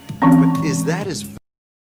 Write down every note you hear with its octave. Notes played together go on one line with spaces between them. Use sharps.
E3 C4 C#4